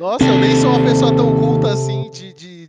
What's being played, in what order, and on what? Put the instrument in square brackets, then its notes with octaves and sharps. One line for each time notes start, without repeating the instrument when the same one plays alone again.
[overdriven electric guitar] D#2 D4 [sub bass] C3 [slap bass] C4 [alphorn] A4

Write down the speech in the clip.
Nossa, eu nem sou uma pessoa tão culta assim de, de,